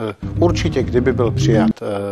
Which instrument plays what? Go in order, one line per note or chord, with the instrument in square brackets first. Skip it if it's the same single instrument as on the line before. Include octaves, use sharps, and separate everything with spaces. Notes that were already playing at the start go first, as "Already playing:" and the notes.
[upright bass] G2
G#2
B3
D3
E2
C4
A2
C3
D#4
A3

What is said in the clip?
určitě, kdyby byl přijat